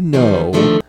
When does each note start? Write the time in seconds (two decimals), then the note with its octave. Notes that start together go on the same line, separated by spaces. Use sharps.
0.13 D#3 F3 G3 B3
0.53 D3 D#3 F3 A3 B3 D4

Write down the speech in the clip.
know